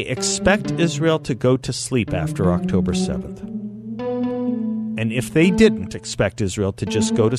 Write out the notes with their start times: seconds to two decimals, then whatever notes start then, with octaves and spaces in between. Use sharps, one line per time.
0.17 G3
0.41 G#3
0.59 C#3
0.65 D3
0.88 C#3
2.08 D3
2.20 D#3
2.32 E3
2.44 F3
2.55 F#3
2.92 F#3
3.03 G3
3.42 A3
3.51 G#3
3.76 A3
3.88 A#3
3.99 B3
4.23 B3
4.47 A3
5.21 G3
5.32 G#3
5.43 A3
6.87 A3
7.01 A3
7.10 A#3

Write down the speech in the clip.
expect Israel to go to sleep after October 7th? And if they didn't expect Israel to just go to